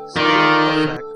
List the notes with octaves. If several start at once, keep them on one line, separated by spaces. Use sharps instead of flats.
D#3 F4 A#4 D5